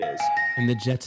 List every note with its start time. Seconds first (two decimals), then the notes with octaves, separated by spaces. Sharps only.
0.02 F5
0.20 G#5
0.37 A#6